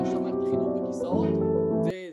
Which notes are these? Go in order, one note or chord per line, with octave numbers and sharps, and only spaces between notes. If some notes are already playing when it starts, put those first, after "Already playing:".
Already playing: B2 F#3 C4 E4 F#4
F#4
G4
B2 F#3 C4 E4 E5
D5
C5
B4
F#2 E3 A3 E4 A4
G4
A4
B4
E3 A3 E4